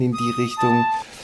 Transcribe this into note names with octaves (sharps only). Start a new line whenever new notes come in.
D#6
A5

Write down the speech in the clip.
in die Richtung.